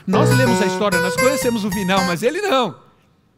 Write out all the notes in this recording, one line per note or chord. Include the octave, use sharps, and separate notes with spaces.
B1
B4
F#3
B4
C5
A#5
A#5
C4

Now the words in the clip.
Nós lemos a história, nós conhecemos o final, mas ele não.